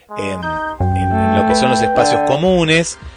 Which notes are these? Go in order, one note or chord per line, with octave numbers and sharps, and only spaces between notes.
G#3
D#4 G6
F#2 G5
A3
B4
D3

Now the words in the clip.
en, en- en lo que son los espacios comunes.